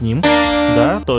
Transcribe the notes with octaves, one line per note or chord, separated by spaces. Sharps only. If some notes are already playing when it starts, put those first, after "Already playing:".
A#3 D4